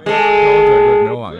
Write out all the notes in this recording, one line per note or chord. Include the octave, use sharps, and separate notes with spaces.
G#3 A4